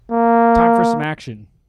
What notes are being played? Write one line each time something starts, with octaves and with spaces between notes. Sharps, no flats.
A#3